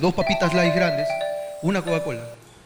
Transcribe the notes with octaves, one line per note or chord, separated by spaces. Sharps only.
E5
G5
A5
C6
E5
D5
E5
E5
E5
G5
D5
D5